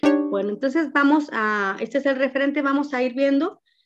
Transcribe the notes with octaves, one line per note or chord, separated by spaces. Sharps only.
D4 D#4 G4 C#5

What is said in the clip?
Bueno, entonces vamos a, este es el referente, vamos a ir viendo